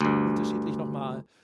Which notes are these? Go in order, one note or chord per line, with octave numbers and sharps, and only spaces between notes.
D2 G2